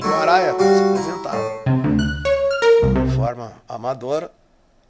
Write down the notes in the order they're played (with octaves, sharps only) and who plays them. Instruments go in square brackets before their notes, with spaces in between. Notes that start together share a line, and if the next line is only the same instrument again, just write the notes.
[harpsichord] F#3 A3 E4
G3 F#4 F5
E4 A#5
A2
[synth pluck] C3
D2
F#6
C#5
F6
A#4
C2
C3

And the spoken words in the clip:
O Guaraia se apresentava de uma forma amadora.